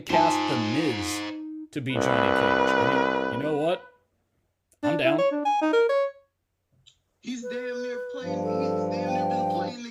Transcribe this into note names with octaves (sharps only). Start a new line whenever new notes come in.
D#4 F4 C5 D#5 G#5 A5
C2 B4
D4
E4
C#5
D4
G#5
D#4
A#4
C#5
B4
G2 F3
A4
G5